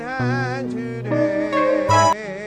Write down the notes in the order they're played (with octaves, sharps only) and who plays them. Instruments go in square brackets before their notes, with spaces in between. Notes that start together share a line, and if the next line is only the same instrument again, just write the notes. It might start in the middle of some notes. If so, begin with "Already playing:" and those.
[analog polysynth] B2
[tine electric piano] D#4 D5
[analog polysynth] C5 C#5
[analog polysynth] G#2 E5 G#5 [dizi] B5